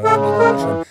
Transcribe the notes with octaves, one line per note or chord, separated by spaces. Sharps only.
C#3 A4
G#3
C#3 A#4
E3